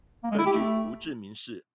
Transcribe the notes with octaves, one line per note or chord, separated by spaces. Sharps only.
A#3
G#3
E4
G4
A3